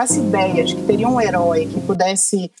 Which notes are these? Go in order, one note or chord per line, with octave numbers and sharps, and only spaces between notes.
G#2 F3 C4 D#4
G#1 G#2 F#3 C4 F4
C#2 C3 D#3 G#3 D#4
G#2 F#3 C#4
C3 F3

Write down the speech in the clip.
essa ideia de que teria um herói que pudesse